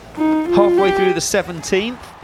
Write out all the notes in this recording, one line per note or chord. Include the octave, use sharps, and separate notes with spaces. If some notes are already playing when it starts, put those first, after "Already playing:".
D#4
F4
G4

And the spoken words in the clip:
halfway through the 17th.